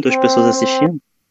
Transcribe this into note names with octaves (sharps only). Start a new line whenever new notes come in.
C4
C4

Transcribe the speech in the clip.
duas pessoas assistindo?